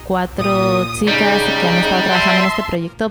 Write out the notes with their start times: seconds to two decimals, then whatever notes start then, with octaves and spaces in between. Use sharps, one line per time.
0.37 A#2 D#6
1.07 C#3 G3 D#4
2.10 E5 A5 C6